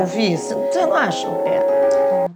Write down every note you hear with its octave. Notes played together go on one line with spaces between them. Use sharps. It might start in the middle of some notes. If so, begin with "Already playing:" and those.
Already playing: G3 B3 C#4 D#4 F4
G#4
F#3 A#3 D#4 G#4
F3 G#3 C4 E4
F#3 A3 D4 A4
A#4
A#3 C#4 E4 G#4
G4
G#4